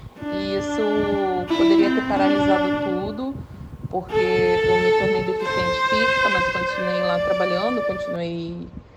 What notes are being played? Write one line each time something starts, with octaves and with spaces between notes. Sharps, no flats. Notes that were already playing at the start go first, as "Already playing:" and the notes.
D4
E4
C4
D4
A4
C5
D5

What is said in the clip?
e isso poderia ter paralisado tudo porque eu me tornei deficiente física, mas continuei lá trabalhando, continuei